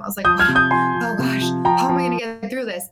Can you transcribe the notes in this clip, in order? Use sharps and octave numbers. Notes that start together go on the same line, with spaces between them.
F3 D#6 G6
F6 G#6
C3
D#6 G6
F3 G#5 C6
F3
C3
F3
F3 G5 A#5
F3